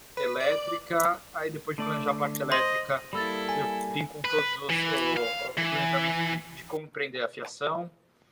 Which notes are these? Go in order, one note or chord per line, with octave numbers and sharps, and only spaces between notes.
B4
D5
D3 A3 D5 D6
C5 D#5 C6 F#7
G3 A#3 E4 A4 B5 E6 A6
G#5
B4
E3
F5
E3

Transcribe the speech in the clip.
elétrica, aí depois de planejar a parte elétrica, eu vim com todos os, o, o planejamento de, de como prender a fiação.